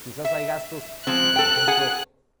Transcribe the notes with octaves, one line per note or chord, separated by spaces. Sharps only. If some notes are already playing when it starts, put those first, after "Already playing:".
E5
F3 G#3 C4 F#6
A4 G5
G#4 F#5 G#5